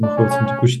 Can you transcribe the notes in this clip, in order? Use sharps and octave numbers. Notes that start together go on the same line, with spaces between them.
D4
C#4
C#4
C#4